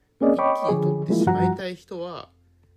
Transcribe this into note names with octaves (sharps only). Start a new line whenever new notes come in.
A#3 C4 C#4 G#4 D5 D#5
C#5 D#5 G5 B5 C#6 D6
D3 F3 G#4
E3 F3 G#3 A#3 E4 F4
G2 F3 F#4 F#5 A#5